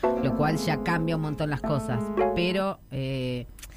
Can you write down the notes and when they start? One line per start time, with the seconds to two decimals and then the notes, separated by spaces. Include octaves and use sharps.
0.03 A#3 C4 F#4 B4 E5 A5
0.17 A#3 C4
0.30 A3 B3
0.44 G#3 A#3
0.57 G#3
1.64 A3
1.91 G#3
2.17 F#4 A4 C#5 F5 G#5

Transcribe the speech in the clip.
Lo cual ya cambia un montón las cosas, pero eh,